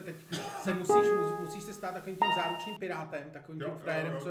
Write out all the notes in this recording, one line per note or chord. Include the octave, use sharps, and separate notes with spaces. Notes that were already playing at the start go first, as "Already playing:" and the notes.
G#4
A#5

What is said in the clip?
Teď se musíš, mus- musíš se stát takovým tím záručním pirátem, takovým Jo, tím frajerem, co